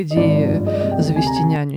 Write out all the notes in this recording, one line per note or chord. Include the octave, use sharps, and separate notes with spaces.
D#5
G#1 D5
F3
G2
G#3 D#5
D5
D#5
C3
G5
D2
C3 G#5
A#5
G#5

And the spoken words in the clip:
идее завести няню?